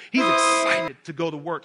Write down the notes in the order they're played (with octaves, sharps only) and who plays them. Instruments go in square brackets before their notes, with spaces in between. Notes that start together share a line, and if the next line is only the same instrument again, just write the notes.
[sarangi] E4 [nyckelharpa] C5 D#6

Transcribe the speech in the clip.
He's excited to go to work.